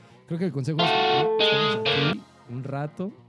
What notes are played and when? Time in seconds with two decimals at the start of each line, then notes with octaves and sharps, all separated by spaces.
0.79 A3 F4 F#4
1.41 G#3
1.86 C#3 A#3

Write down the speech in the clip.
creo que el consejo es, güey, estamos aquí un rato,